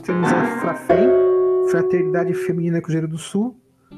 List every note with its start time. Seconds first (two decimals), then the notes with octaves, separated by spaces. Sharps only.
0.09 G#2
0.23 E2 G2 A#2 C4 F#4 A5
0.41 A#3
0.58 C4 D#4
0.89 F#4 C5 C#5 D#5 E5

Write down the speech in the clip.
temos a Frafem, Fraternidade Feminina Cruzeiro do Sul,